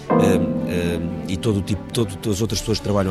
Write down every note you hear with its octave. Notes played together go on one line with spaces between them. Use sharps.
E3 G#3 A#3 B3 D#4 C5